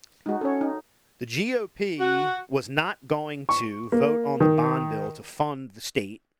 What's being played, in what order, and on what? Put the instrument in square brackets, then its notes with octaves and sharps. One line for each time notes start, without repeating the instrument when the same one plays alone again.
[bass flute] G#3 [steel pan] D#4 F#4
[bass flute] C#4 [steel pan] A4 C#5
[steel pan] D#4
[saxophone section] F#4
[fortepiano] C#6
A#3
D#3